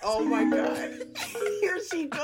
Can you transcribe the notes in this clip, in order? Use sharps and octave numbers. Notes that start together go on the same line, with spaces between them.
D#4
C#4
B3 D#4
A#4 C#5
B4 D#5
A#4
G#4 B4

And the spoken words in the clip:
oh my god. Here she oh, goes.